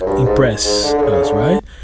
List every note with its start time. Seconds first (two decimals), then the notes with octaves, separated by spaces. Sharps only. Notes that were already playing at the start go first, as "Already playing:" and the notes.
0.01 F#2
0.06 G2
0.25 G#2
0.64 G#2
0.83 D3
0.98 D3
1.02 C#3
1.12 C#3
1.21 D3